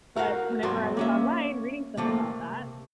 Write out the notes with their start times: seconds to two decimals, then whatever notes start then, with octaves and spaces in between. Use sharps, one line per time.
0.16 F#4 A#4 F5 F#5
0.63 G2 B2 F#3 F#4 C6
0.97 A#3 C#4 E5
1.97 C3 A3 A#3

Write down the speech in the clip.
But whenever I was online reading stuff about that,